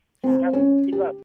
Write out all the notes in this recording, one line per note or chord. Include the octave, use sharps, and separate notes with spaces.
C4
C#4
G4